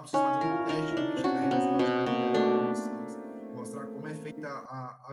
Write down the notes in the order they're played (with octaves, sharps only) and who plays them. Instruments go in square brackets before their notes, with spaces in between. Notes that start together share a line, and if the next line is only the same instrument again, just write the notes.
[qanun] C#4 [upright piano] D#4
[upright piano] E4 [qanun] A#4
[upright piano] F4
E4
[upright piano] D#4 [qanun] A#4
[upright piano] E4
[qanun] D4 [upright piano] D#4
[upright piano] C4
[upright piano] C#4 [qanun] F#4
[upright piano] C#4
[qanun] B3 [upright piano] C4
[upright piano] C#4
[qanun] B2 [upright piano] C4
[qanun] B2 [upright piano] A#3
[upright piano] A3 [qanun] D4